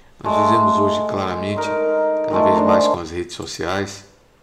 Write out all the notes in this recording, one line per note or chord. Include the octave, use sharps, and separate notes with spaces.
G#3 A3
D#4 A#4
D#3 G#3 A3
D4 C5 A5 A#5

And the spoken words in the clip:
Nós vivemos hoje claramente, cada vez mais com as redes sociais,